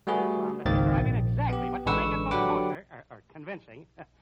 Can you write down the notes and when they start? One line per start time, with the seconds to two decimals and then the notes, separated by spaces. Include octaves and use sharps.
0.07 G3 A3 F#4 G#4 B4
0.65 G#1 C#2 D#3 A#3 C4 A6
0.97 A#1
1.49 B3 G4
1.86 A1 D3 G#3 B4 C#6 E6
2.31 D3 F#3 G4 B4 F#5 D6